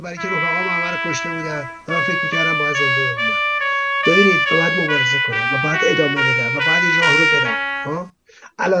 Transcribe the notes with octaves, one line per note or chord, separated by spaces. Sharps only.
E4
C#5
D5
C#5
D5
C#5
D5
C#5
B4
G4
F#4
A#4
B4
A#4
C#4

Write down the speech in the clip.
برای که رفقا همه رو کشته بودن. من فکر می‌کردم باید زنده بمونم. ببینید و باید مبارزه کنم و باید ادامه بدم و باید این راه رو برم. علا